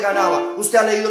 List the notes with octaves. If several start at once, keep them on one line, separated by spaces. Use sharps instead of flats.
D4 F4 A4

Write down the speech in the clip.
ganaba. Usted ha leído